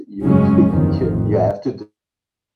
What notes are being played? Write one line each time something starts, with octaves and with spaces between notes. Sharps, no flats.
F1 G2 C#3 F#3 G#3 C#4
F#1 E2 C3 D#3 F3
A1 F2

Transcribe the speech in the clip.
you you, have to